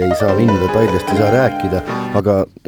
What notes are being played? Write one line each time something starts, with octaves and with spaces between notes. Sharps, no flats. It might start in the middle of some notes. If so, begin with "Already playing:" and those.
F5
D#5
D5
D3 G3 C5
B4
G#4
B4
D3 G#3 G5
F5
G5
B2 G3